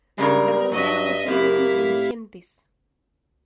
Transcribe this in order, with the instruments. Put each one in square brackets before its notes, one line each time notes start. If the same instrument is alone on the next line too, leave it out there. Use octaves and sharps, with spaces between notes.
[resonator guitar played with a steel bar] G2 C#3 G#3 [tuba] G3 [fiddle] A#4
[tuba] G2 [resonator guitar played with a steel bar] F#3 F#4 [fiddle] D#5 E5
[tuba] F#1 [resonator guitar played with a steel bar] F#2 A#3 [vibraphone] C4 G4 [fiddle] E4 F5
[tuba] A2